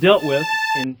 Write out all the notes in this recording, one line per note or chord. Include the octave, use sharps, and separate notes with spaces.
A5